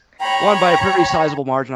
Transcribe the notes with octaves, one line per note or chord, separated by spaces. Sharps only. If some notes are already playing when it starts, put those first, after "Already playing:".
C#5 G5 A#5 B5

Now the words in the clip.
won by a pretty sizable margin.